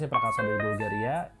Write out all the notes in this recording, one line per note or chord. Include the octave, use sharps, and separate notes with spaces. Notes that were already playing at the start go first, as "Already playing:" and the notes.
C#6
C5
D#5
A5